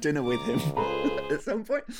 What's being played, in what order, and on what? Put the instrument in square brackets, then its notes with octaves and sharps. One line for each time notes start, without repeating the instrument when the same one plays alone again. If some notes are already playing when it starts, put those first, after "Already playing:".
[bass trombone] C#2 [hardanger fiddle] A#5 D6
[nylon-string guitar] F4 A4 B4 [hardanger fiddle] G#4 C5 [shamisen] D#5 A#5 B5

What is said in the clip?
dinner with him at some point,